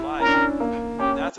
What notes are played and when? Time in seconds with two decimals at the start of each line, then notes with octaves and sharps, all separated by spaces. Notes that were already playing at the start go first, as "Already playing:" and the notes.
Already playing: E4
0.20 C#4 A#4
0.27 D4
0.34 C#4
0.60 A#3
1.00 C#4 G4